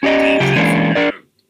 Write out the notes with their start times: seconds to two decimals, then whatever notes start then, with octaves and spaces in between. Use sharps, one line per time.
0.03 C#4 G4 D5 D#5
0.40 C#3 F#3 F4 G4
0.56 E3 G#3 A#3 C#4 D4
0.95 D4 A#4 D5